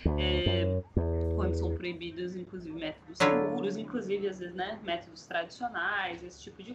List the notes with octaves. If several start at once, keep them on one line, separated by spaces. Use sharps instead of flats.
D2
F#2
E2
D3 F#3 E4 F4